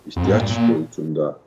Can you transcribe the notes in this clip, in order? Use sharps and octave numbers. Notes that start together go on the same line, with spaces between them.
F2
G#2
A#2
G2
A#2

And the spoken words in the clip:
ihtiyaç boyutunda